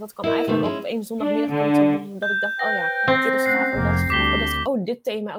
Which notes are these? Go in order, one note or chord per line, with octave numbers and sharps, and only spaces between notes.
E4 A#4 D#5
C3 D#3 A3 B3
G#3 C#4 E4
D4
D3
G6
B4 C5 G5 A#6
C4
A3 C#4 F#5 C7
F1 A#3
D2 G3 D4 G4 D6 B6 G7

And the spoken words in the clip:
Dat kwam eigenlijk ook op één zondagmiddag kwam het zo, brrr, dat ik dacht, oh ja, Oh, dit is gaaf, oh dat is gaaf, oh dat is, oh dit thema,